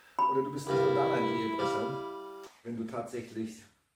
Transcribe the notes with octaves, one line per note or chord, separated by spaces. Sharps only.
B5
C2 G2 E4 F4
G3 F4